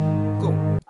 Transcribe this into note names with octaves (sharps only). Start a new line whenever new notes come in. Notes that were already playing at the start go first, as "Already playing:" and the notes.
Already playing: G#2 D#3
D#3